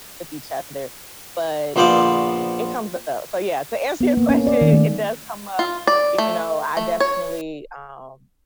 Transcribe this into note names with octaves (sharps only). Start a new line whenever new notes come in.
A#1 F3 B3 C5 D5 F5
B3
A#3
C#4
D5
D#3
A3
F4
D5
A3
A3
C#5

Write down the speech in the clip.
with each other. But um, it comes up. So yeah, to answer your question, it does come up. You know, I definitely, um,